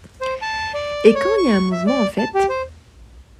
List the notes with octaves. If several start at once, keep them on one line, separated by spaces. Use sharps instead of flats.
C5
A5
D5
C#5
C#6
E5
D5
A5
G4
C5